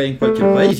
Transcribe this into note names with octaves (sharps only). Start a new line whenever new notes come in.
A3
G3